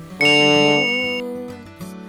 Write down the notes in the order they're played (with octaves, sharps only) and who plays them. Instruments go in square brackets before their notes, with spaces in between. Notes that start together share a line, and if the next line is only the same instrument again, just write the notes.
[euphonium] D3 [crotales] C#7 F7